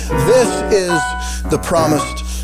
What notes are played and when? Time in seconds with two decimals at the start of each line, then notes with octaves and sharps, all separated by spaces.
0.10 C3 E3 A#4 B4
0.42 C#3 F#3 D4
0.89 F#5 B5 F#6
1.45 F#2
1.76 B1 B2 C4 C#4 F#4
1.99 C#6 C#7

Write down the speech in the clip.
This is the promised